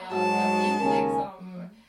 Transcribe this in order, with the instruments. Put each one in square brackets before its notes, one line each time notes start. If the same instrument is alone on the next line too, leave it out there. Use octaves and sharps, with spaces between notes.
[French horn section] G#2 F#3 F#4 [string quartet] G#3 A5
[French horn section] D#2 C#3 C#4 [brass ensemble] A#4 G#5